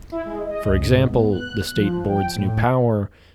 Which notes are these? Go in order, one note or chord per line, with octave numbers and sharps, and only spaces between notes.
E4
G#3
D#5
C#2
G#2
B3
F#6
F3
G5
A2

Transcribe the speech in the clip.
For example, the state board's new power